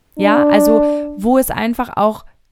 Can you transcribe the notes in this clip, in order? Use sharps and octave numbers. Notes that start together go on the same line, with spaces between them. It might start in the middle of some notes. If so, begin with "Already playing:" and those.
D4